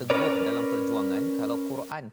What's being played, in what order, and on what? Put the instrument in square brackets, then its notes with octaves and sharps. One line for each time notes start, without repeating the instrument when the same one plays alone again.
[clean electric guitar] C#4 A#4 B4 C#5 D5